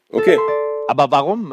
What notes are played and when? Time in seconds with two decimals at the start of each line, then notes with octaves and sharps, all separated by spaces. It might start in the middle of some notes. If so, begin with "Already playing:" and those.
0.18 A4
0.28 E5
0.38 C6
0.48 D5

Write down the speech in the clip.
Okay. Aber warum?